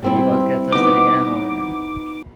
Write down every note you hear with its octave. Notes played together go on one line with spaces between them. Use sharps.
G3 C4 E4
B3 D#4 D6